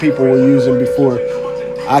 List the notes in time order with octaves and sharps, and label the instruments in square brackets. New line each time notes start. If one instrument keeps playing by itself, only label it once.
[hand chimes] B4 C#5